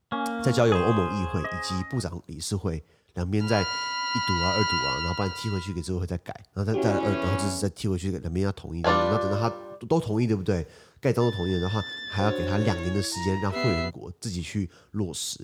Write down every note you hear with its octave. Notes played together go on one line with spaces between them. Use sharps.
A#3 C#4
G#4 C5
D#5
B5 F6
E2 E3 C#4 E4 F#4 G4
G3 D4 F4 B4 G#5
A6
D4 F#4 C5 C#5
E4
A#5
B3 G4 E5 C7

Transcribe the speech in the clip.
再交由欧盟议会以及部长理事会两边在一读啊、二读啊，然后把你踢回去给执委会再改，然后再再二，然后就是再踢回去给两边要同意这样子，那等到他都同意，对不对？盖章都同意了的话，还要给他两年的时间，让会员国自己去落实。